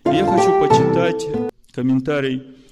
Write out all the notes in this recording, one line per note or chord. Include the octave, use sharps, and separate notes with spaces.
F2 D3 F3 F4 F5
A5
G4 G5
E2 C3 E3 G3 A4 A5
B3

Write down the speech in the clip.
и я хочу почитать комментарий